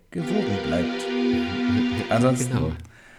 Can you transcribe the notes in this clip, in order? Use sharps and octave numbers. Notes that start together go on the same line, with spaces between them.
B3 F4 G4 A#4 B4 F5